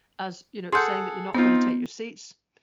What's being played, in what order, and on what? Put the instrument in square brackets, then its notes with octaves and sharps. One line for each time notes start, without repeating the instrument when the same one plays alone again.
[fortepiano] G#4 A4 F#5 [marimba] C6 G6
[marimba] B3 [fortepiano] C4 D#4 F4